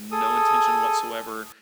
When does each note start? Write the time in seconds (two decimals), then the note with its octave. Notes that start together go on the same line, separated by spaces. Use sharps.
0.11 G#4 A4 D#6